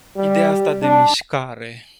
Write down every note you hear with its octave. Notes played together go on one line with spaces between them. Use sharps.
G3
D4